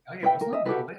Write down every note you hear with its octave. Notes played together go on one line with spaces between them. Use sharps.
B4 E5 G5
A#4
D#5 E5
F#4 G4 A4 B4